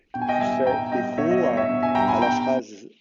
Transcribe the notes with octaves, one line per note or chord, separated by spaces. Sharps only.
B2 G5
G#5
D#5 G5
G3 E5 G#5
B2 G5 A#5
G3 D#5 G5
B2 C#5 E5
D#5
G3 C#5
C#5 E5
B2
E5 G#5
G3 G5 A#5
G#5 B5
B2 G5 A#5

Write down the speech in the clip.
qui fait écho à, la phrase